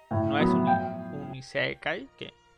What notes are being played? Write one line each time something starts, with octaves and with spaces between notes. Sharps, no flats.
A2
F#3 B3
G5